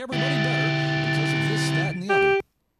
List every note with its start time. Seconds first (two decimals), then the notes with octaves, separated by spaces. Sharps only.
0.13 D3 E4 G4
2.10 G4